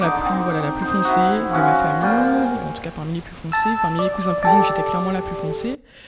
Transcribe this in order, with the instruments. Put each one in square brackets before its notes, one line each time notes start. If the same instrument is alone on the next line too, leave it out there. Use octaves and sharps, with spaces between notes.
[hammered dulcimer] D3 D#4 D6
C4
D#4 C5
E4 F#4
F3 C#4 F#4
A#2 G3 C5 G#5
[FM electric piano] A5 E6
D5
G4 A4 D5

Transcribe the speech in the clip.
la plus, voilà, la plus foncée de ma famille, en tout cas parmi les plus foncées. Parmi mes cousins cousines, j'étais clairement la plus foncée,